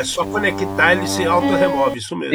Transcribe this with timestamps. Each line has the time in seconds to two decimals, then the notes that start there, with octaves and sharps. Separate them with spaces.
0.20 G2
1.40 C#4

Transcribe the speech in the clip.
É só conectar, ele se auto-remove, isso mesmo.